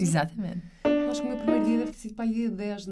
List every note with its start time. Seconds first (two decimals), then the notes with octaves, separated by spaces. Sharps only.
0.85 D4
1.48 D#4